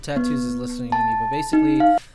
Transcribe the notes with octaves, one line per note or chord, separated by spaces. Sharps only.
B3
A5
D#4
F5